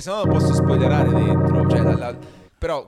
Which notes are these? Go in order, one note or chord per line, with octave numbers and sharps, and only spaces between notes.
F#2 C3 D#3 F#3 D#4